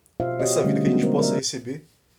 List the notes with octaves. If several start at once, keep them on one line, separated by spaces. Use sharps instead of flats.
B2 F4 C5 E5 F5
F#4 G4 C#5 D#5
D3 G3 A3 C#4 G#4
F#3 G#3 B3 F#4
G#3 A#4 C5
A#4 D5 E5